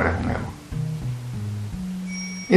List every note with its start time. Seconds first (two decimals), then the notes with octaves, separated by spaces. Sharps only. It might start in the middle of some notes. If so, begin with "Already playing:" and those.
0.19 F#1
0.48 D3
0.72 B2 D#3
1.02 B2
1.33 G#2
1.72 F#3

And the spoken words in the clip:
eres un ego. Y